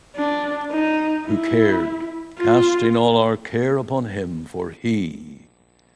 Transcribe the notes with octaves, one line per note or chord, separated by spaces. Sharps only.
D4
D#4
E4
F4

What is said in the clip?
who cared, casting all our care upon him, for he